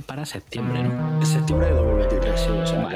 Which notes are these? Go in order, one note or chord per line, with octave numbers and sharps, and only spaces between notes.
B2
D#3
F#1 D#2 C5 D5 B5
F1 C3
E3